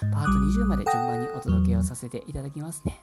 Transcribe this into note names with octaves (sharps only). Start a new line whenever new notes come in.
G#2
A#1 G3 D6 D#6 F#6
A4 F#5 G5 D#6 A#6
E2 F#3